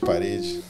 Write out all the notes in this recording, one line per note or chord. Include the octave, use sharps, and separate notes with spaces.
F#4
F4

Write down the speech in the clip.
parede,